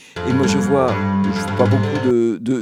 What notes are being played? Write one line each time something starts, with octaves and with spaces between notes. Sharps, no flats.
F2
G2
F2
G2
F2
F2
G2
G#2
A#2
C3
D3
C3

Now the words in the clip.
Et moi, je vois, je fais pas beaucoup de,